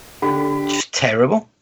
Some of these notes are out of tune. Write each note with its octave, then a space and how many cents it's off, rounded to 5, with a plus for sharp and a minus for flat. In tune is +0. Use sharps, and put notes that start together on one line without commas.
D3 -10 G4 +0 B5 +35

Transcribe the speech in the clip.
just terrible.